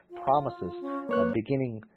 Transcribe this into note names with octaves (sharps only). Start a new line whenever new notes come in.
F4
C#4
A#3 B4 C#5 F#6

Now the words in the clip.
promises, uh, beginning